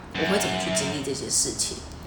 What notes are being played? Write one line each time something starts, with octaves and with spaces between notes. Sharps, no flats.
F#2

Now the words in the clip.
我会怎么去经历这些事情？